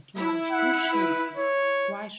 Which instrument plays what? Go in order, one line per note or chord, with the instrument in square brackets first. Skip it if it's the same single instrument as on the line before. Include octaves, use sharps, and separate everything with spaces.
[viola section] E4
[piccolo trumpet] F#5
B4
C#5